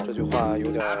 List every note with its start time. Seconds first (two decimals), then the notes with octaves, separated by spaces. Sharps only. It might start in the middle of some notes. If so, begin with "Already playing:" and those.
Already playing: G#3
0.18 D#2
0.44 D#3